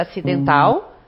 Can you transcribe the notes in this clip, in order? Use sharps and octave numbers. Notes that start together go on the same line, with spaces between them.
C#3